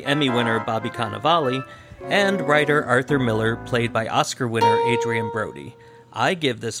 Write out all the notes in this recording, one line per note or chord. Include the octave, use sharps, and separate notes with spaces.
D5 G5 B5 E6
C#4 D#4 E4 E5 F5 C6
C5
F4
E4
D5 E6
C3 F#4 C#5 F5
B3
A1 B3
A#4 A#5